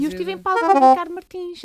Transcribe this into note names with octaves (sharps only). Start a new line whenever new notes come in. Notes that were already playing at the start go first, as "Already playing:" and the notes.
A#4
E4
G4
C#4
C4